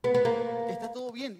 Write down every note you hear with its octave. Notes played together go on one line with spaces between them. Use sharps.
B3
B3
A#3